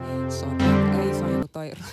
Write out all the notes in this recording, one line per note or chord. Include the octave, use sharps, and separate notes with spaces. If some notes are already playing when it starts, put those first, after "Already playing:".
Already playing: F2 C3 C4
F2 D3 G3 C4